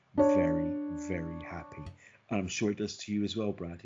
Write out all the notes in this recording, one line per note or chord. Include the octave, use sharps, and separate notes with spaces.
D4 C#5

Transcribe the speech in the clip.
very, very happy. And I'm sure it does to you as well, Brad.